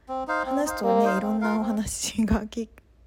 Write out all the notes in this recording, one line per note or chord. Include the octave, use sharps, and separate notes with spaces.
C4
D#4 C5 F5
C4
D#4 C5 F5
A#3 C4
D#4 C5 F5
C4
F4 A#4 F5
C4